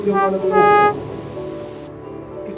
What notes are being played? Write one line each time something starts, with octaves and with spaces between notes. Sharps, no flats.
G4
G#4